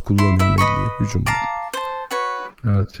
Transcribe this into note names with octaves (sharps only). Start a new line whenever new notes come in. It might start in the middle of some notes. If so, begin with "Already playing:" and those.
E4 C6
E4 E5
B4 D#5 B5 C#6
F5 A5 A#5 D6
C5 A5
F#4 B4 C#5